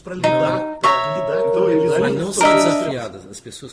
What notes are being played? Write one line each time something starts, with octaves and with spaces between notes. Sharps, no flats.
D#4
C#5 E5 A#5
A#4
D4 A#4 D#5 E5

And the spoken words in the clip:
para lidar, para lidar Então, com a eles Mas não só situações desafiadas, as pessoas